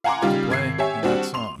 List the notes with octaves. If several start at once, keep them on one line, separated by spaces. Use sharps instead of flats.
F5 F#5 G#5 A#5 C6 D6
C#3 G3 D#4 F4
G#1 G#6 C7
G4 C#5 E5 G#5
G3 C4 D4 F#4
C6 F7